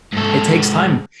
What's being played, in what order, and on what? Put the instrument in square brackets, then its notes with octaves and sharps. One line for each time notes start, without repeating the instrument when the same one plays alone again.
[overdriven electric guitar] G#2 A4